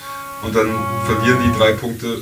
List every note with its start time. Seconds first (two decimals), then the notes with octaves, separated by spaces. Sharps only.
0.01 C#4
0.68 G2 A#2 C#4 F4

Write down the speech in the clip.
Und dann verlieren die drei Punkte